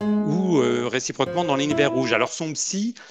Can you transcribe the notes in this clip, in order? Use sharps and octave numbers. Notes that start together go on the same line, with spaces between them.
G#3
F3
E4